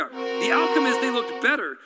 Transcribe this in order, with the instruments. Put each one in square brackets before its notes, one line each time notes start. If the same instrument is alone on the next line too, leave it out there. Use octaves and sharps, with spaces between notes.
[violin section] C4 F#4 A#4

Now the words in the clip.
are. The outcome is they looked better.